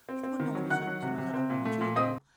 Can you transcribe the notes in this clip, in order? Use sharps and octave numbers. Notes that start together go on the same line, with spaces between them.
C4
C4
D#3
F#3
D#3 F#5 F#6
F#3
C3
C3
C4
A#2
A3
A#2
C4 D#5 D#6